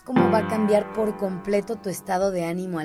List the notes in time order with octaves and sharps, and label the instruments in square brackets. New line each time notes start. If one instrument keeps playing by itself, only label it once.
[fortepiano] G2 F3